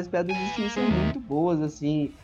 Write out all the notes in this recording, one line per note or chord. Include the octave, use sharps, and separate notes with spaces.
B3 G#5
A#3
C3 G#3
D#2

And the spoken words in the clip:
As piadas desse filme são muito boas, assim.